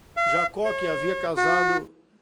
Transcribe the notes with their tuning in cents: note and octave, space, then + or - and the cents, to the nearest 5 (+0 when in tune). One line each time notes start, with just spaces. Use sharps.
F5 -40
C#5 -40
F#4 -35